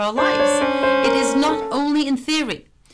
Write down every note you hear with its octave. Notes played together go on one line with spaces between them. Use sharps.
D4 C5
C#5
C#4 C5
C5
A#4
A4